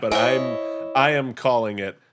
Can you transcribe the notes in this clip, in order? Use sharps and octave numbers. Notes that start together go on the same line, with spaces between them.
E4 C5 C#5 D#5 G#5